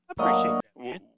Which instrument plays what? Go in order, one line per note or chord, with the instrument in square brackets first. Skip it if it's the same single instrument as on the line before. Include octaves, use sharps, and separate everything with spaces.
[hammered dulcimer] A2 F#3 A#3 D4 D#5